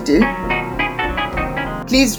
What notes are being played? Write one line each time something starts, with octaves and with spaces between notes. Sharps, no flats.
F#3 C#4
B2 D#4 F#4
B2 E4 G#4
F#4 A4
F#3
E4 G#4
D#3 D#4 F#4
C#4 E4
G#3